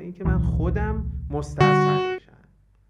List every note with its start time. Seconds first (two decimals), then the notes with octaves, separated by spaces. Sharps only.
0.25 D1 B1 E3
1.60 D3 G3 F#4